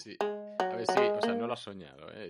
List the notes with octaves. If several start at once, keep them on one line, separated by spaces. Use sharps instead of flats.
G#3
F#3
F#3
G#3
A#3